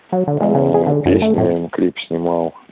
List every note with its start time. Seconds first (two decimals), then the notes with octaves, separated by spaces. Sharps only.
0.12 F#3
0.28 D3
0.42 G#3
0.55 C#3
0.74 G#4
0.87 D3
1.05 F#2
1.22 A3
1.38 A2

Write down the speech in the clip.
Э, песни я клип снимал